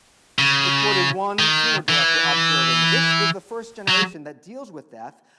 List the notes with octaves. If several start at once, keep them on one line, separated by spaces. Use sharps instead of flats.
C#3
D#3
E3
F#3